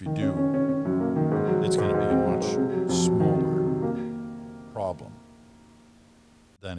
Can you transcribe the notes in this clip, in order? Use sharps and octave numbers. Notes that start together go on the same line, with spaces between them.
D#3
C#4
C#4
C#4
C#4
F#2
A#3
D#3
G#2
F#3
F#3
G#2
G#2
C4
F#3
G#2
C3
F#3
F2
F#3
D#3
C3
F#3
C3
A#3